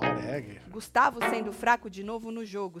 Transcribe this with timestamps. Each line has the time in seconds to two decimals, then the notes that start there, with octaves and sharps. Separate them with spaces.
0.02 B1 D#4 G#4 D#5
1.21 G3 A3 A#3 F#4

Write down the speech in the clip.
hora, é. Gustavo sendo fraco de novo no jogo,